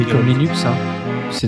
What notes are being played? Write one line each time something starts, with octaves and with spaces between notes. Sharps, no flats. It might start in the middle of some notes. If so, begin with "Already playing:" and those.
Already playing: D#3 B3 F4
G#2 F3 G#3 C4 F4
B2 G#3 D4